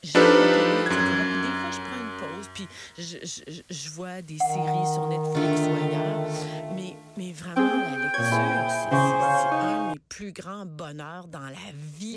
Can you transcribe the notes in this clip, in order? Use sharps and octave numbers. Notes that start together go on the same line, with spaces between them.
F3 D4 D#4 G4 A4 B4
F#2 G#6
D#3 F#5
D3 A3 F4
C4 G#4 G5
A#2 C#5 G#6
E4 G#4 C5
C#3 C5 G#5 C#6 D#6
C#5 F5
D#4 C#6